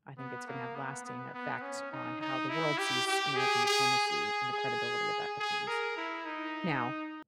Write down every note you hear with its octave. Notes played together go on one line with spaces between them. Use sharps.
B3
A#3
B3
B3
B3
C#4
D#4
D#4
E4
G4
G4
G#4
G#4
G#4
G#4
G#4
A#4
E4
D#4